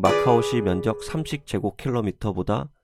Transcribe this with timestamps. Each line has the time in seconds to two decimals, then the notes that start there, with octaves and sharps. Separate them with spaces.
0.05 G#4 B4 D5